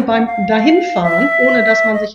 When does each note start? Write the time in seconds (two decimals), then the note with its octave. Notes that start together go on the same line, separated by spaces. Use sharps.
0.12 F#5
0.26 F5
1.02 E5
1.93 D#5